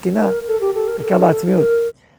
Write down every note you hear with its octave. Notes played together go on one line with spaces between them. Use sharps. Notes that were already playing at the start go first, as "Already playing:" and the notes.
A#4
A4
G4
A4
A#4
A4
A#4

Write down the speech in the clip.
קינה, רכב העצמיות.